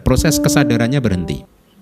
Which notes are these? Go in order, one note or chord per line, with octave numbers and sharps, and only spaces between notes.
D4
G3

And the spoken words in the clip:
Proses kesadarannya berhenti.